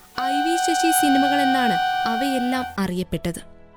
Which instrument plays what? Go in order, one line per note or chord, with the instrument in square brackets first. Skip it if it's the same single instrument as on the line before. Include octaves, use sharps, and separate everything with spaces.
[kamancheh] F#5 G5